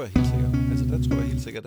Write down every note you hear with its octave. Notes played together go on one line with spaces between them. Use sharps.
C#2 B2 B3
C#4
C#4